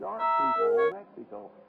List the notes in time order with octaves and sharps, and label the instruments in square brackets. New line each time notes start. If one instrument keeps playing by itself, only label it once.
[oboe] E5 [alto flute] A#5
[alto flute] A#4
[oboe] C#5